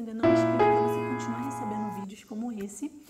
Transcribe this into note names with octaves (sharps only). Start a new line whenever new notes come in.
A#2 E4
G#4